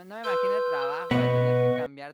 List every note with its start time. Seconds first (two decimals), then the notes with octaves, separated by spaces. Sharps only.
0.24 B4 C6 E6 G6
1.11 B2 B3 B4 D#5 F#5 C#6